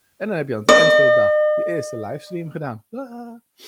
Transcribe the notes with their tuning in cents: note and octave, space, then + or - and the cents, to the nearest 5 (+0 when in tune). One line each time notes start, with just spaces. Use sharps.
D#5 -45